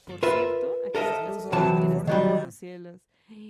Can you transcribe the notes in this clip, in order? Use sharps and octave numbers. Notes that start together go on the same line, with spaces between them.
F4 A#4 B4 E5
A4 A#4 D#5 E5
E2 C3 E3 F#3 A5
D#3 F#3 G3